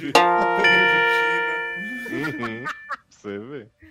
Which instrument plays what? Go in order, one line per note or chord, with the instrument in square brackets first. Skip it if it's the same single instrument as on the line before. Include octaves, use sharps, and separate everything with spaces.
[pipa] F3 [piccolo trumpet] A#4
[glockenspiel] A6 D7 F#7